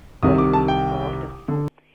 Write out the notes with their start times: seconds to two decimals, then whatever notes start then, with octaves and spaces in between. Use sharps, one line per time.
0.23 C2 C3 D#3 D#6
0.38 D6
0.53 A5
0.68 G5
1.48 D3